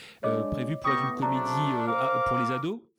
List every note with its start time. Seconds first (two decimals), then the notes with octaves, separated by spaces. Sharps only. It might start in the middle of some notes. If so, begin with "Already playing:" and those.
0.23 G#3 D4 C#5 D#5 D6
0.85 A2 G3 B3 G4 C#6 D#6 A#6
1.22 C#3 F#3 A3 C4 D4 A#5
1.88 A#4 C5 F5 D6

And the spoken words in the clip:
euh, prévu pour être une comédie euh, à- pour les ados